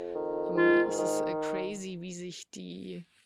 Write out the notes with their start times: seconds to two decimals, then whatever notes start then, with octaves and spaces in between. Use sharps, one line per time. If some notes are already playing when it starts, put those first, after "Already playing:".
Already playing: F2
0.14 D#3
0.55 G#2 F4
0.97 D#3